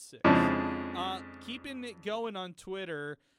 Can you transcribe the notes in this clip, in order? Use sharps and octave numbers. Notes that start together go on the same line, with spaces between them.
F2 C#3 F3 G#3 D4 E4